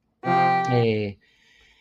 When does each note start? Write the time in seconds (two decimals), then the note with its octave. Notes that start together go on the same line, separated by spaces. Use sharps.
0.24 C3 F3 G4